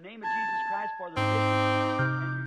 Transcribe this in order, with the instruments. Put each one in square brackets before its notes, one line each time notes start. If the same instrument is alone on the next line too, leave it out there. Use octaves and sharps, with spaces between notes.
[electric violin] A5 [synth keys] G#6
[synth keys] G#2 [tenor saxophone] C4 [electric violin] D#4 D6
[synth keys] C3 F6 G6